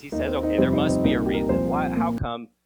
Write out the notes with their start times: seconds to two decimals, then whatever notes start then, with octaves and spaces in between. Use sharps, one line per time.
0.12 D#2 D#3 A#3 D#4
0.28 C4
0.43 D#4
0.58 F2 C3 G3 C4
0.73 D#4
0.89 C4
1.04 C2 A#2 A#3 D#4
1.26 G4
1.34 A#4
1.49 C2 A#2 F3 C5
1.96 A#2 A#3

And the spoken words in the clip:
He says, okay, there must be a reason. Why, how come